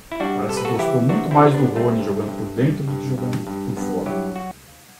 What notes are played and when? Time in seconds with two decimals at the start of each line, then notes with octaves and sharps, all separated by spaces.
0.12 E4
0.20 G3 D4 F#4
0.49 C3 A4
0.57 B4
0.65 F#4 A4
0.79 E3 E4 G4
1.09 C3 D4 F#4
1.31 C4 E4
1.39 C3
1.54 B3 D4
1.68 C2
1.76 A3 C4
1.98 G2
2.28 G2
2.57 G3
2.88 G2
3.18 G2
3.47 G2
3.77 G2 B3
4.06 F#3 E4 G4
4.36 F#4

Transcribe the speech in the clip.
parece que gostou muito mais do Rony jogando por dentro do que jogando por fora.